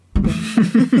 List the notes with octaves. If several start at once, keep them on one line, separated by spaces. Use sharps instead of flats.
G3
A3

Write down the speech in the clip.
Да.